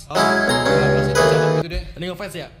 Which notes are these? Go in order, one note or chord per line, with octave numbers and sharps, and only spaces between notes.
F#3 G#3 C#4 E4
B1 A#5 C6
C#2 G2 C#4
D#2 E3 A3 G#4 B4